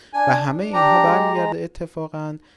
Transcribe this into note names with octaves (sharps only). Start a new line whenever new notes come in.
D4 G#5
D4
G4 A#5
G#3
G#3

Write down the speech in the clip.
و همه اینها برمیگرده اتفاقا